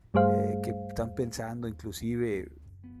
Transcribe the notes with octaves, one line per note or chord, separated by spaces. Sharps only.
G2 G3 A3 G#4 C5 F5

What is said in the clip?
eh, que están pensando inclusive